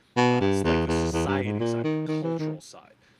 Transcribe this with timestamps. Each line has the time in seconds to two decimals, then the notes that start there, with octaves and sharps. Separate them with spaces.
0.16 B2
0.41 G2
0.64 E2
0.87 E2
1.12 E2
1.27 G2
1.43 G#2
1.59 A#2
1.84 D#3
2.07 D#3
2.23 E3
2.39 D#3